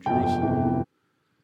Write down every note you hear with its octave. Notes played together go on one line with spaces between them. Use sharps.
G1 F2 C3 G5
G1 F2 C3 E3